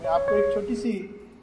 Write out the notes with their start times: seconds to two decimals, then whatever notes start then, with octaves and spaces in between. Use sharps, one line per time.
0.04 C#5
0.16 C#5
0.28 C#5